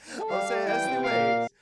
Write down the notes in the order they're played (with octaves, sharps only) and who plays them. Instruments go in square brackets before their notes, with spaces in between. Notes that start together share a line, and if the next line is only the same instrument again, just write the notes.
[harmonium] A4
[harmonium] G3 G4 [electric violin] F5
[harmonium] G3 G4
[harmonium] E3 E4 [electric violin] G5
[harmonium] C3 C4
[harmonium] A#2 A#3 [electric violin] F5